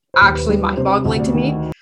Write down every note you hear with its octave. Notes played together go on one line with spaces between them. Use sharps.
C5
D#2
B4
G3
B4
C3 C5
D2
D5
D#3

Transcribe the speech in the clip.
actually mind boggling to me.